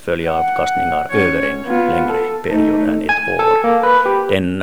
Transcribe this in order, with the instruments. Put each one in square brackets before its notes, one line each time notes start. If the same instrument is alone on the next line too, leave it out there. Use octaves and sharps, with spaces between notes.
[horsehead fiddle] F#5
C#4 C#5
B3 F4
A4
A3 D#4
[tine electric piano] G#5
A4
A#3
B4
G4